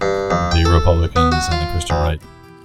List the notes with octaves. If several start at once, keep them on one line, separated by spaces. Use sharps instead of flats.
G2
F2
G5
A4
B3
F#4
F4
D2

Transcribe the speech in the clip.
the Republicans and the Christian right?